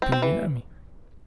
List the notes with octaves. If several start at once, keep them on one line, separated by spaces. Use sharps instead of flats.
C4
C4
E3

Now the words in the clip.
pingwinami.